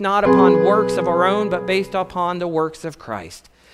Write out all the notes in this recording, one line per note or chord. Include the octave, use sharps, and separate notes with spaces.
B2 F#3 C4 G#4 B4